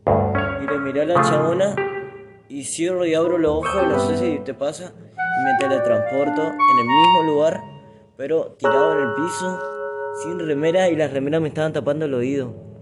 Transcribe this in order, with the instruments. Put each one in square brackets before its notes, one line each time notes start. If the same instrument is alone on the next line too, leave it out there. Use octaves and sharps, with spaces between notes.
[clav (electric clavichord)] D2 G2
C#4 C#5
C#4
C#3 F3 A3 F4
G4
[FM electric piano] E4 B4
D#2
C5 C#6 D#6 E6 G6
C4 C#4 G4 A5
G2 B3 B4 E5
B3
[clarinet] F#5
G5
F#4
D5
F5
D4
C#6
A#5
[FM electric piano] G#4 C#5 A#5 E6 F#6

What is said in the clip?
Y le miré a la chabona, y cierro y abro los ojos, y no sé si te pasa, y me teletransporto en el mismo lugar, pero tirado en el piso, sin remera, y las remeras me estaban tapando el oído.